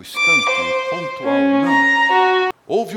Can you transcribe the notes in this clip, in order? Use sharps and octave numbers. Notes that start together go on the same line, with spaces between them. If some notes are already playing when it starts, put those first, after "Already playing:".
D6
C5
C#4
A#5
F#4